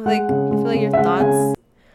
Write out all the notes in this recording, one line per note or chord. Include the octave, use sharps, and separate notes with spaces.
G#3 F#5
C#3
G#3
C#3
E5
G#3 F#5
C#3 G#5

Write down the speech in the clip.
Like, I feel like your thoughts